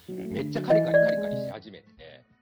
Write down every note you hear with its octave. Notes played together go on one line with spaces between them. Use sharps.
F#3
A3
D3
F#3
E3 D#5
E3
D5
A3
G#3
C3